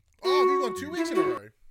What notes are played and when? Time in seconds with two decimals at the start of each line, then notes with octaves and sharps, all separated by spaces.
0.24 F#4
0.97 E4
1.15 F#4